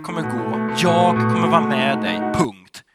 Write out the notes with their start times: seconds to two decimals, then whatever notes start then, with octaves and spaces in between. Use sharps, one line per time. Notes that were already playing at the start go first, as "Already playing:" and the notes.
Already playing: D#3
0.08 A3
0.23 B2
0.38 A3
0.53 A3
0.69 A3
0.84 B2
1.00 A3
1.16 B2
1.31 A3
1.45 F#4
1.61 G#3
1.76 D#4
1.92 F#4
2.07 D#4
2.22 F#4